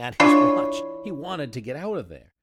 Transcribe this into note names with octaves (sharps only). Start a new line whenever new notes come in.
E3 D4 F4 C#5